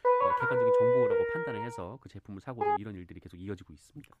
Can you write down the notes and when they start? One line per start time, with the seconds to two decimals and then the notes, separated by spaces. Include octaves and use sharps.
0.05 B4
0.21 C#5
0.30 B4
0.40 A#4
0.50 B4
1.10 A#4
2.61 G#4